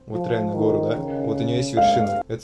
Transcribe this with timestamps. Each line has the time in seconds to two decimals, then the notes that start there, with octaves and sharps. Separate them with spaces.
0.14 F3
0.54 D#3
0.96 C#3
1.77 G2 F5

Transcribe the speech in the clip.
вот реально гору, да? Вот у нее есть вершина, это